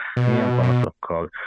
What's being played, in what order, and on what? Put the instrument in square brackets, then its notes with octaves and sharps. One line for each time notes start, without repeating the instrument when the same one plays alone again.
[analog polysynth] B2
B2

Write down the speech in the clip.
milyen panaszokkal,